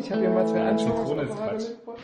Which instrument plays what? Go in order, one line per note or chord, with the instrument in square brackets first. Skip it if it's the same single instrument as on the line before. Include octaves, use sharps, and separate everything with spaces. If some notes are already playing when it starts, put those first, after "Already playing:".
[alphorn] E3 [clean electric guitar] A3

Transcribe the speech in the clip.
Ich habe hier mal zwei Anschauungsapparate mitgebracht.